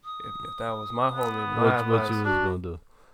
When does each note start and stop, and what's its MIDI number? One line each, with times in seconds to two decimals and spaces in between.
0.04 2.15 87
1.15 2.21 59
2.25 2.46 62
2.25 2.52 66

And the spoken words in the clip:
If, if that was my homie, my what, what you was gonna do?